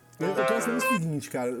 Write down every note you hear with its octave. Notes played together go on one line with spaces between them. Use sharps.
D3
C3
E2
C5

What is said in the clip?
Eu, quero saber o seguinte, cara.